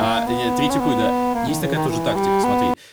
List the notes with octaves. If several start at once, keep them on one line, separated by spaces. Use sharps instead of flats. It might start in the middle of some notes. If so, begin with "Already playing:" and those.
Already playing: A#3
B3
C#4
B3
A#3
D#3
C#3
D#3
E3
G3
B3